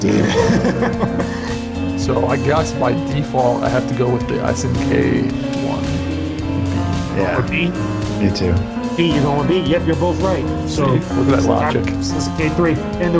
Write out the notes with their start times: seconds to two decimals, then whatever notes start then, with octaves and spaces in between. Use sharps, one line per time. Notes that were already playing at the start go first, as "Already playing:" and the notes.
Already playing: G#2
0.08 F#3
0.41 B1
0.75 A#3
1.09 F2
1.42 A#3
1.75 F#2
2.09 A#3
2.42 A#2
2.75 C#4
3.09 A#2
3.42 C#4
3.76 A#2
4.09 B3
4.42 F1
4.75 C#3
5.10 B2
5.43 C#4
5.76 F1
6.09 D#3
6.42 F#1
6.76 F3
7.09 A#1
7.43 F#3
7.76 G#2
8.09 G#3
8.42 A#2
8.76 B3
9.10 B1
9.43 F#3
9.76 F1
10.10 D#3
10.43 D#2
10.76 F#3
11.10 F#2
11.43 A#3
11.76 F#2
12.10 F3
12.43 D#2
12.77 G#3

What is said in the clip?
dude. So I guess by default, I have to go with the SNK one. B. Yeah, Or B? me too. B, you're going to B. Yep, you're both right. So See? Look at that logic. That's a K3. And the